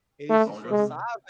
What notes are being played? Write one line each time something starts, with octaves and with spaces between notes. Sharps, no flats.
A3
G#3